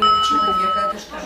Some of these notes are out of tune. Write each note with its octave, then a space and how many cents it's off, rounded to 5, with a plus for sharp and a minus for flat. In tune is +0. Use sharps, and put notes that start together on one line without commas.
E6 -30